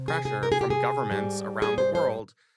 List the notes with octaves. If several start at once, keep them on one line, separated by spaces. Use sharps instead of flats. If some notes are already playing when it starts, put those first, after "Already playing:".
Already playing: C3
G#4
G#4
A#4
G#4
G4
G#4
G#2 G3
G#4
C5
C5